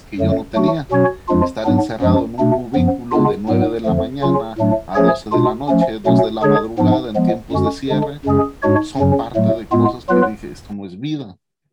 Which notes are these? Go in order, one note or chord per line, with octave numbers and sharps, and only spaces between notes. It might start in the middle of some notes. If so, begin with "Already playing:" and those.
F#2 D3 F#3 A3
F#3 A3 D4 F#4
B2 F#3 C#4 F#4 C#5
F2 F3 G#3 D4 F4
G#2 F#3 B3 D4
F#2 F3 G#3 D4
B2 A3 D4
F#2 F3 B3
C#3 G#3 B3 D4 F4
G#2 F#3 B3
F2 D3 F3 A3
C#3 F#3 C#4 F4
A2 F#3 A3 D4
F3 A3 C#4 G#4 C#5
B2 G#3 D4 F4
F3 A3 C#4
B2 F#3 A3 C#4
D3 G#3 D4 G#4 C#5
G#2 F3 B3 D4
F3 G#3 B3
F#2 D3 G#3 C#4 F#4
D3 G#3 D4
F#2 C#3 G#3 C#4 G#4
G#2 G#3 D4 F#4 C#5
F#2 C#3 F#3 C#4
A2 F#3 A3
A2 G#3 B3 F4
F#3 B3 F4 B4